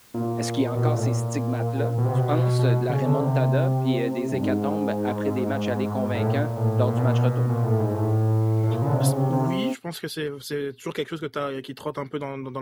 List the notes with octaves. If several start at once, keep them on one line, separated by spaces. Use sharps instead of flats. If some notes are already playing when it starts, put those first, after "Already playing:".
A#2
B2
A#2
A2
A#2
B2
C3
B2
B2
B2
C#3
D3
C3
G2
G#2
A2
A#2
A2
A#2
B2
A#2
B2
A#2
A2
G#2
A2
A2
A#2
C#3
D3
C3
C#3
C3
C3